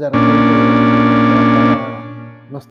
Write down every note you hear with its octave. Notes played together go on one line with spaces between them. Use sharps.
A#2 C#4 D4